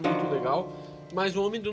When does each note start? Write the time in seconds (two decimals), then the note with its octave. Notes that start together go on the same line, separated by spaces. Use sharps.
0.04 D3 D#3 F3 F#4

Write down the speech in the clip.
muito legal. Mas o Homem do